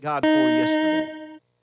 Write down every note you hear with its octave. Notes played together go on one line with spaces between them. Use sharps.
D#4